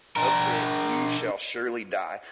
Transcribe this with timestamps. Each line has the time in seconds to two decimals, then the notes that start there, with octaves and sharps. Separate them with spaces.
0.16 D4 A#4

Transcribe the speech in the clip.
of it you shall surely die.